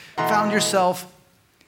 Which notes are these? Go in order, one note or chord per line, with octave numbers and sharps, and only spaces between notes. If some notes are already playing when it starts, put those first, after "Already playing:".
B2 E3 A3 D#5 F#5 A#5 C6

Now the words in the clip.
found yourself